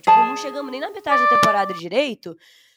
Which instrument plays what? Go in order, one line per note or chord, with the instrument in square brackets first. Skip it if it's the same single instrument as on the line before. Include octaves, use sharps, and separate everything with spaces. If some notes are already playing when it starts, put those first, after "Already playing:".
[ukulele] G#4 A5
[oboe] D5